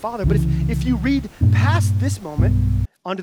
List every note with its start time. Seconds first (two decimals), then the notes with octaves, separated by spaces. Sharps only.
0.24 C2 C#3 E3
1.41 G2 A#2 D4
2.38 B1 G2 B3